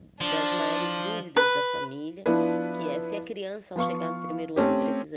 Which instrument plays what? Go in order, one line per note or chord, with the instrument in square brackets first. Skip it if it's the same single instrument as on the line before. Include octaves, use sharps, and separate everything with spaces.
[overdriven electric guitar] F3 [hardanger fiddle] D4
[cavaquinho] B4
[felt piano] F3 B3 D4 E4 B4
F3 B3 F5 C#6
A3 C4 C#4 G4